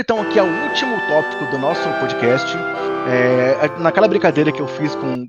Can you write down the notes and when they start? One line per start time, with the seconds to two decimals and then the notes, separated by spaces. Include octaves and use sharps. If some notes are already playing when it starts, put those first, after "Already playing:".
0.16 A2 E3 G3 A5
0.68 B2 G3
1.19 B2 G3
1.70 C3 E3 G3 G5
2.22 C3 E3 G3 F5
2.74 C3 E3 G3 G4
3.24 A2 F3
3.77 A2 F3
4.27 C3 F3
4.78 A2 G3 D4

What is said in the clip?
então aqui ao último tópico do nosso podcast, É, naquela brincadeira que eu fiz com,